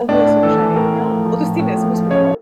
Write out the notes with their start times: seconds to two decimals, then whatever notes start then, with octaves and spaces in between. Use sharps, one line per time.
0.09 A2 D4
0.25 A2
0.43 E3 A4
0.58 E3
0.76 A2 A#4
0.93 A2
1.10 F3
1.26 F3
1.43 A2
1.59 A2
1.76 F3
1.94 F3
2.09 C#3 C#5